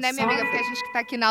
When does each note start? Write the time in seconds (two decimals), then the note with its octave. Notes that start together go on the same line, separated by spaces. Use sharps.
0.21 A3
0.28 B4
0.35 C#4
0.42 B4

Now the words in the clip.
né, minha amiga? Porque a gente que tá aqui na